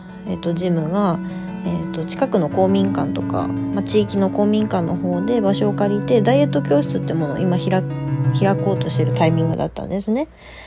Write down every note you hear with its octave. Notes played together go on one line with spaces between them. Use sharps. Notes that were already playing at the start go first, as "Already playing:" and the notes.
Already playing: F#3 E4
A3
E4
F#3
F#3
A3
E4
F#3
F#3
A3
E4
F#3
F#3
A3
C#4
A2
A2
G#3
C#4
A2
A2
G#3
C#4
A2
A2
G#3
C#4
A2
A2
G#3
B3
E4
C#3
F#3
B3
E4
C#3
F#3
B3
E4
C#3
F#3
B3
E4
C#3
F#3
D#4
B2
B2
G#3
D#4
B2
B2
G#3
D#4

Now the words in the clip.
えっと、ジムが、えっと、近くの公民館とか、まあ、地域の公民館の方で場所を借りてダイエット教室ってものを今開こうとしてるタイミングだったんですね。